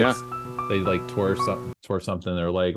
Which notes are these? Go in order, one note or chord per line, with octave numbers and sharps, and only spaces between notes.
B2 D6
E6
B2
D6
B2 E6
B2
C#6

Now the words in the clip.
Yeah. They like tore some tore something in their leg.